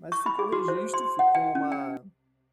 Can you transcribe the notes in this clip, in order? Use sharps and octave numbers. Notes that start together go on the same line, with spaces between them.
C#6
B5
G#4
F#4
C5
C6
F#5
G5
C#4
G5